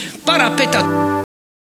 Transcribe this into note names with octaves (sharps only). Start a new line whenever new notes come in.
E3 D4
G2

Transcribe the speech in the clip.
parapeta.